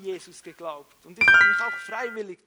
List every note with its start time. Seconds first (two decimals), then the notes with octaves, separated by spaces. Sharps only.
1.21 D7
1.28 G6
1.34 F6
1.41 B6